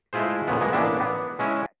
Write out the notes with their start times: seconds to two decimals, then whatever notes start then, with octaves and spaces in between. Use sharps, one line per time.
0.13 G#3 A3 E4 F4 G#4 C5
0.48 F2 A#2 C#3 B3
0.61 G#3 A#3 B3
0.73 A1 A#3 B3 D4 E5
1.00 B3
1.39 G#3 C#4 E4